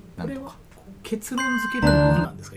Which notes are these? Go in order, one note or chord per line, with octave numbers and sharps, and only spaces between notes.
C6 G6 C7
D2 D4 A#5 F#6